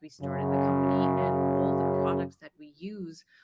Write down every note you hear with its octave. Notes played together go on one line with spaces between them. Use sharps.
F#2 C#3